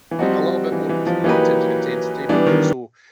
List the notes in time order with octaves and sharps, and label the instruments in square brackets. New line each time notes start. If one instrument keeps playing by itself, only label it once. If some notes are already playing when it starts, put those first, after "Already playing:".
[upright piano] E3
[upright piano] F3 [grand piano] G3 C4 D#4 F#4
[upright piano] E3
E3
F3
[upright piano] E3 [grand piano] F#3 A#3 D#4 G4 B4
[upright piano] E3 [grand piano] G3 B3 D4
[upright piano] D#3